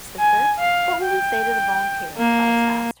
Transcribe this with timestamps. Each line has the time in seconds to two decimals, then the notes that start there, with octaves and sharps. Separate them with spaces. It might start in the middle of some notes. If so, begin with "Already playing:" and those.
0.19 G#5
0.59 F5
1.04 G5
2.17 A#3